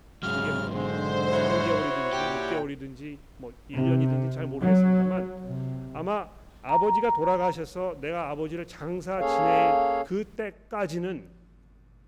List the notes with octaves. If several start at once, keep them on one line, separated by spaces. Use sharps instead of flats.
G#2 C#3 F#3 F6
D3 G#3 C5
E4 F#4 C#5
A#2 G4 G5
C3
F#3
C3
A#5
A#3 C#4 G#4 A4 C#5 F5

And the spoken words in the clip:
이게 뭐 이 3개월이든지 6개월이든지 뭐 1년이든지 잘 모르겠습니다만 아마 아버지가 돌아가셔서 내가 아버지를 장사 지낼 그때까지는